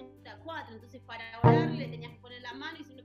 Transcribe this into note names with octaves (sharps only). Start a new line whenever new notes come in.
B2 D#3 A#3